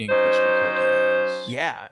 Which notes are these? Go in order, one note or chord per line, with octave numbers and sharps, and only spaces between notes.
F#3 C#4 D#4 C5